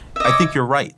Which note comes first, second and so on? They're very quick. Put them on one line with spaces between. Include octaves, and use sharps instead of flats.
E5 D#5 D6 C#5